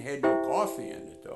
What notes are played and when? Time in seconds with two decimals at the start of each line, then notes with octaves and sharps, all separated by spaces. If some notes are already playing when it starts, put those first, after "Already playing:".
0.23 E4 G4 C5 E5 G5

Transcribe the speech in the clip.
had no coffee in it, though.